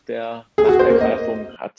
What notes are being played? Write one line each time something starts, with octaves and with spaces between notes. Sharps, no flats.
G#4
F#4
C5
A#3
D#5